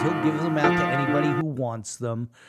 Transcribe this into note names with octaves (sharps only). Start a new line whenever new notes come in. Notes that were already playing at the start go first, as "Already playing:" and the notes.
Already playing: G#2 F3
G#2
F3
D3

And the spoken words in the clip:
He'll give them out to anybody who wants them,